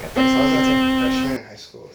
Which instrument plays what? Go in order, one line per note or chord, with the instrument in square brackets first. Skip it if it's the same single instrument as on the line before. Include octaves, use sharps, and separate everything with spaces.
[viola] C4